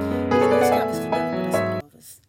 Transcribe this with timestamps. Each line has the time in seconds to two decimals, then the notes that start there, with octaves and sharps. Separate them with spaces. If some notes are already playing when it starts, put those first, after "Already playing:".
Already playing: F#2 G#3
0.11 B3
0.31 B2 G#4 B4
0.41 A4 C#5
0.51 B3 B4 D5
0.61 D5 F#5
0.72 A3 E5 G#5
0.92 E3
1.12 B3 E5 G#5
1.32 F#3
1.54 G#2 C#5 E5